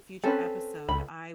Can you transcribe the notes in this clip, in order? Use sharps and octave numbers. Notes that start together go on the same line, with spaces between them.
C4 C#4 A4 B4
C#2 B5